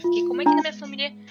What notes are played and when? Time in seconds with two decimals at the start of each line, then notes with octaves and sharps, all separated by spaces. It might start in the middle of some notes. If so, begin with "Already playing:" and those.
0.04 F4
0.46 D4 A#5